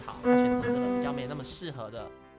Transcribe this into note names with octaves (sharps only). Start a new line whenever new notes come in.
B3
B3